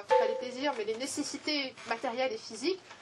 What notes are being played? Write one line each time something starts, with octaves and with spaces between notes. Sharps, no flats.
B4 C5 A5